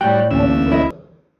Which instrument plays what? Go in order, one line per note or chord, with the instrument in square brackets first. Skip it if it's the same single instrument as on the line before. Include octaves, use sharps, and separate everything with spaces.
[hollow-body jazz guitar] A2 G5 [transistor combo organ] G3 F#4 [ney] D5
[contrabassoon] A1 [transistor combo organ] D2 E5 [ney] A#3
[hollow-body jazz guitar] E4 D#5